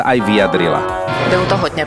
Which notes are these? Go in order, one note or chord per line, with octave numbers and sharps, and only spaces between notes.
C4 C#4 E4 G4 A#5 F6
F#2 F#3 E4 F#4 C#5
B2 D#3 F4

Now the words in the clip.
aj vyjadrila. Bylo to hodně